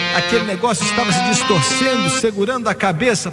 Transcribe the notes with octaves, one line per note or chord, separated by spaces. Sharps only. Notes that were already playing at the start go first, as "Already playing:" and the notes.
Already playing: F3
G#3
B3
B3
C4
C4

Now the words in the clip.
Aquele negócio estava se distorcendo, segurando a cabeça.